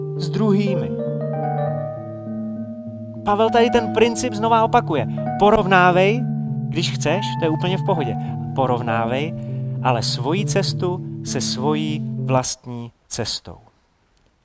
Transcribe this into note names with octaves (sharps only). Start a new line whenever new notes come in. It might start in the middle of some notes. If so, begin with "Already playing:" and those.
Already playing: D3 G4
D3
A3
C5
A#3 A#4
D5
D3
D#5
D3 G5
F#5
D5
A2 D#5
A2
A3
A#3
A2
A2
A3 F#5
D#5
F#5
A2
A2
D3
D3
A3
D#5
A#3 F#5
D3
D3
A3
C3
C3
A#3 A5
D3
D3
G5
A#3 F#5
A2
A2
A3 D5
C3
C3
A#3
D3
D3
A2
A2
A3
A3
C3
C3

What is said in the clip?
s druhými. Pavel tady ten princip znova opakuje. Porovnávej, když chceš, to je úplně v pohodě. Porovnávej, ale svoji cestu se svojí vlastní cestou.